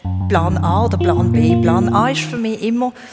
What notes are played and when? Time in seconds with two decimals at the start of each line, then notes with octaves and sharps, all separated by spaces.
0.05 F#2
0.21 F#2
0.37 D#3
0.52 F#2
0.68 F#2
0.84 F#2
1.01 F4
1.17 A#2
1.34 A#3
1.50 F4
1.65 A#3
1.82 F4
1.98 D#3